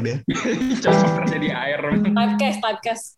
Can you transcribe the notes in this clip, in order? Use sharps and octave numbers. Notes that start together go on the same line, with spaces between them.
E3 G3 G4
G#3